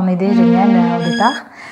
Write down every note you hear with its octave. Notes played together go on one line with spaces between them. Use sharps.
A#3
G#6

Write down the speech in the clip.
une idée géniale au départ.